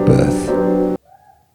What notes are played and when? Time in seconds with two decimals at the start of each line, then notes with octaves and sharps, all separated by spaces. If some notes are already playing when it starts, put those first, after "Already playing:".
Already playing: F#3 B3 D4 G4 C5
0.47 F#3 B3 D4 G4 C5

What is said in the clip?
birth.